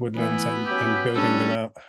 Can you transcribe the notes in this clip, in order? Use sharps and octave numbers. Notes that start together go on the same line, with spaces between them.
E3 A3 B3 E4
F#3 C#4 E4 G4
G3 C#4 D4 A4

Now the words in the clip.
woodlands and and building them out.